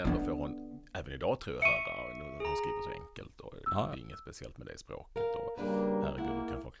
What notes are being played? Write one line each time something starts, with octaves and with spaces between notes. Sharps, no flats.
D3 B3
E5 C#6 C#7 D#7
G#4 A#5
E6
A#4 F5
C#3 G3 A#3 D4 B4
G#3 A#3 E4 F#5